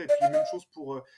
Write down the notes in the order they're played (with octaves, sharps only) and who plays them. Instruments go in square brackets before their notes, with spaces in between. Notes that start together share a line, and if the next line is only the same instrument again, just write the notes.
[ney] D5
F5
D#5